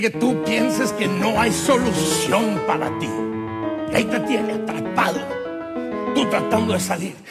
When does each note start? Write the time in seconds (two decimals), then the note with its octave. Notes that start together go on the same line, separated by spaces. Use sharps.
0.14 D#3
0.29 D#3
0.43 D#4
0.58 D#4
0.74 G#3
0.90 G#3
1.04 C#3
1.20 C#4
1.35 E2
1.50 C#3
1.65 F#3
1.81 E2
1.96 D#3
2.11 A4
2.26 A4
2.41 D#4
2.56 A4
2.72 D#3
2.87 A2
3.02 A2
3.18 A3
3.32 A2
3.47 A2
3.63 D#4
3.78 D#4
3.93 A3
4.08 D#4
4.24 G#4
4.39 A3
4.54 A3
4.69 E4
4.85 F#3
5.00 C#4
5.15 C#4
5.30 B4
5.45 E4
5.61 E4
5.76 B3
5.91 G#3
6.07 B3
6.22 G#3
6.37 E4
6.51 F#2
6.67 F#2